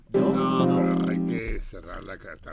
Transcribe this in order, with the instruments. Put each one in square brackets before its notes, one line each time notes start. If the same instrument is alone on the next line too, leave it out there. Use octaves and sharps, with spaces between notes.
[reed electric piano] F3 G#3 C4 D#4 [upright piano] G3
[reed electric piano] F3 G#3 C4 D#4